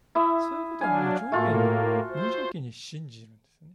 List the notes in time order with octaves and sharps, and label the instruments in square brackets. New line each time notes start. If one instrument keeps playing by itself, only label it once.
[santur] E4 E5 D#6
[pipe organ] F#3 D4 [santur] F5 G#5
[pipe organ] A2 A#3 [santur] A3 F4 F#4
[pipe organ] C5